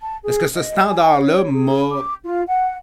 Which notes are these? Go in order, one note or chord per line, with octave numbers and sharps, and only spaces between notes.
A5
G#4
D#5
G#5
C#5
G#4
D6
F4
F#5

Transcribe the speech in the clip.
est-ce que ce standard-là m'a,